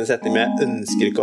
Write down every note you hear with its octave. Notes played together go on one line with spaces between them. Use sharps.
G#3 B3 C4 D#5 G5 G#5
G#3 A#3 C4 D4 D#4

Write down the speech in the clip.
en setning med 'jeg ønsker ikke